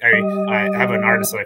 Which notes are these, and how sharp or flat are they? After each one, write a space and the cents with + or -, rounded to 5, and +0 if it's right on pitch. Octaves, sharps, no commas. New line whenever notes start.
G3 -10 D#5 +0